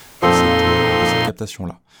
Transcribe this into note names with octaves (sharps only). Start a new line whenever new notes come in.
F2 A#2 F3 C4 D#4 A4 C6 E6